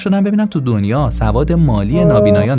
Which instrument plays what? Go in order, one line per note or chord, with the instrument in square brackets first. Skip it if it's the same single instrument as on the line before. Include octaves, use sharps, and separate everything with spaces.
[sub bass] A#1
[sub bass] C3 [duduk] G#3